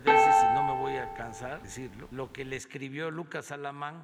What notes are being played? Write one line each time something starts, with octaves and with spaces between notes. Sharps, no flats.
A4 G5